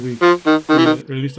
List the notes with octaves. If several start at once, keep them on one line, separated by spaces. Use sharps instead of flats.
F3
D#3
D#3
E3
D#3